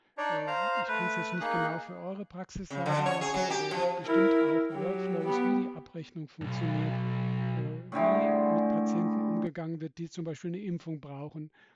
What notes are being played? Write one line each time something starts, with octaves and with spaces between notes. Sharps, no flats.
D4 D#4 C#5 D5
C5 F5 A#5
A3 B4
A#3 D#4 G#4 F#6
C#3
D3
C#5
G#4
F#3
G4
F3
E4 A#4
F#3 G4
B3 G4
B1 G2
A2 D3 G3 G#3